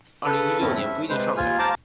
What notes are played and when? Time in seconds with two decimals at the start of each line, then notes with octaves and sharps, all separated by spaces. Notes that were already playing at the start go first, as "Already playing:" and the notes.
0.24 C#3 A4 B4
0.60 E2 G2 C4 C#4 E4
0.75 E5
1.09 C3 G#3 B4 C5
1.37 D#2 F4 G#5 F6
1.59 C5 F5 A5 A#5 D6